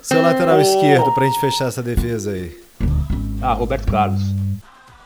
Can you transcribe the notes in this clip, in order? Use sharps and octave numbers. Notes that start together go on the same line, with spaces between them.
C4
A#5
F4
D#1 D2
G#1 C#4
G2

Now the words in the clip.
Seu lateral Ô. esquerdo pra gente fechar essa defesa aí. Ah, Roberto Carlos.